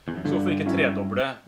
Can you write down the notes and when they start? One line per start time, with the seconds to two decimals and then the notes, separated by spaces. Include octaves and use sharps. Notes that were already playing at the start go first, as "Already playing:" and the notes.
0.08 E2
0.17 F#2
0.25 G2 D3
0.66 F#3 C#4 E4